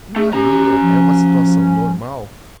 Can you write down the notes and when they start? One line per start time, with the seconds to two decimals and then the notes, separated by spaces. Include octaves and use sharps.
0.16 A3 G#4
0.33 C#4 G4 A#5
0.81 F3